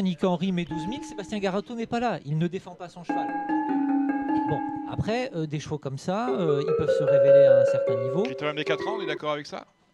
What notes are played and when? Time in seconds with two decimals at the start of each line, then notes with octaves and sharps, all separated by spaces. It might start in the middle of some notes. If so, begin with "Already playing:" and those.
0.71 D#4
3.09 D4
3.29 D4
3.49 D#4
3.69 C#4
3.89 C#4
4.09 D4
4.28 D#4
4.49 D4
6.28 G4
6.48 A4
6.68 A#4
6.88 C5
7.07 B4 C#5
7.27 B4 C#5
7.48 C5
7.68 B4
7.87 G4
8.67 G4
8.80 F4
8.86 F#4